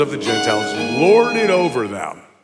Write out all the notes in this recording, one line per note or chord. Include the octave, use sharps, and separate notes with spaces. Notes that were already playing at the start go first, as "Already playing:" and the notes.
Already playing: F#2 C#3 G#3 D#4
F#5
E2 D#3 A#3 G#5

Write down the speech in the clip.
of the Gentiles lord it over them.